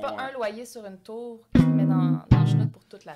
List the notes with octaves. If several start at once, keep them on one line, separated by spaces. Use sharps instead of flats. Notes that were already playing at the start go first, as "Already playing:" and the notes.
D#3 B3 C4
A#2 D3 D#3 G3